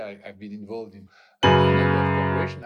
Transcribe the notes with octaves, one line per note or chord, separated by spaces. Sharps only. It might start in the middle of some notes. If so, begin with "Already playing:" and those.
F#2 C#3 B4 G#5 F#7